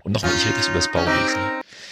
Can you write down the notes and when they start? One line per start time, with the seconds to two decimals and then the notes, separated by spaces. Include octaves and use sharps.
0.23 C#4 D#4 F4
0.95 C#4
1.06 C4 D#4 G4
1.28 A#4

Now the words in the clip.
Und nochmal, ich rede jetzt über das Bauwesen.